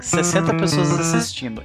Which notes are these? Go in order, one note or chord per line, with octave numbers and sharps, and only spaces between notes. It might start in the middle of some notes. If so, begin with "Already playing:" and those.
F3
E3
D3
E3
D3
F3
E3
A#3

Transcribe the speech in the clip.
60 pessoas assistindo.